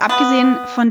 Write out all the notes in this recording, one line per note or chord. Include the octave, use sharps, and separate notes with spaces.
B3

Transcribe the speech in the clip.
abgesehen von